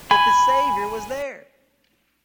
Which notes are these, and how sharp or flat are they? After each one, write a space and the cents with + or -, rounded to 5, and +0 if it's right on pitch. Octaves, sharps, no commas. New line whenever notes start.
G#5 +0 B5 +5